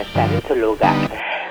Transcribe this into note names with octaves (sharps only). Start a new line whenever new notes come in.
G2 D3 F3
D3 G3 B3 D#4